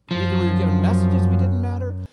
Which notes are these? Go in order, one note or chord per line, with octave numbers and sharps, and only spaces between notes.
F#2 F3